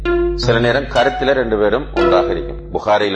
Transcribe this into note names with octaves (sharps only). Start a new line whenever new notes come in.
F4
B2
F#5
F4 B4 E5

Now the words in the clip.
சில நேரம் கருத்தில ரெண்டு பேரும் ஒன்றாக இருக்கும். புகாரியில்